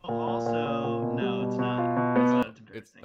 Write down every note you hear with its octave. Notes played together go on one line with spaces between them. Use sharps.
A#2
A#2
A#2
A#2
A#2
B2
G3
B2
B2
F4
B2
B3